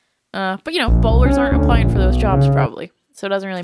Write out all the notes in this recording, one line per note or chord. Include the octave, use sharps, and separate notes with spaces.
A#1
C2
C#4
D2
A#1
B1
C#3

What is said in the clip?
Uh, but you know, bowlers aren't applying for those jobs probably, so it doesn't really